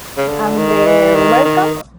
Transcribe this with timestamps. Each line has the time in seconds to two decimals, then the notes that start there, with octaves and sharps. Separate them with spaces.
0.18 C#3
0.28 D3
0.57 D#3
0.87 E3
1.15 D#3
1.45 D#3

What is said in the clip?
and uh, welcome